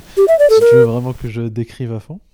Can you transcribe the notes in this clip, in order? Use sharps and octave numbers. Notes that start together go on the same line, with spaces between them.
G4
E5
D5
A4
A#4